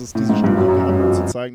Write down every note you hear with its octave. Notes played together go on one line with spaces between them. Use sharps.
A2
G#2
G2
F4
F#2 F#4
F#2
F#2
G2
F2